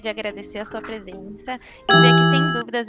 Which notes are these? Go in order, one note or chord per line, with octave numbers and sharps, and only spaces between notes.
E3 G4 E6 G#6 F#7